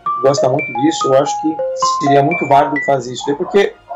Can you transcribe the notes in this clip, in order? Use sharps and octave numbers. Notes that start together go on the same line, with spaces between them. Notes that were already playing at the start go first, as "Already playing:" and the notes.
D6
D#5
D7
G#5
D#6
G#5
C5
C6
F5
D7
A#5
B6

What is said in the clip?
que gosta muito disso. Eu acho que seria muito válido fazer isso, porque